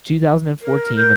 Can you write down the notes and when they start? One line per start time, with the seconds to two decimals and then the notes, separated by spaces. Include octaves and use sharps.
0.62 A#4
0.97 A#4 G6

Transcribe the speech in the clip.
2014 when